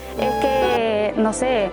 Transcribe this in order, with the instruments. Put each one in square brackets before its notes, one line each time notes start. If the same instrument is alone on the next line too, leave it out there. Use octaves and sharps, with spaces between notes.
[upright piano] A3 [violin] G#5
[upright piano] F#4